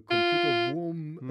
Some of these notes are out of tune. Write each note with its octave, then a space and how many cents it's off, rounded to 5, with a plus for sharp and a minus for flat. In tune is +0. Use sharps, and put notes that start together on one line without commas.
F4 -5